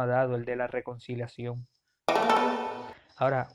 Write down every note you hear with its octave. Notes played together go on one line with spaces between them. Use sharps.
E3
A3
A#3
A4
B3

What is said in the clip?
ha dado, el de la reconciliación. Ahora,